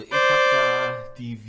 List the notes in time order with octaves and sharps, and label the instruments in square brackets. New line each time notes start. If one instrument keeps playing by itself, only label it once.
[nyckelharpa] C5 D5